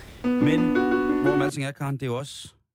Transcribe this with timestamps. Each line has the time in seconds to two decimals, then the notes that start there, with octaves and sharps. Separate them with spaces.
0.24 B3
0.41 D4
0.58 B3
0.75 F#4
0.91 F#4
1.09 D4
1.26 F#4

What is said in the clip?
Men, hvor alting er, Karen, det er jo også